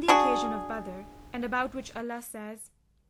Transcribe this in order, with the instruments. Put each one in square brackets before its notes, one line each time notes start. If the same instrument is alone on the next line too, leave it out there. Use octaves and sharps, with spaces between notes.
[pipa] D4 F#4 G#4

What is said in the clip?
the occasion of Badr, and about which Allah says,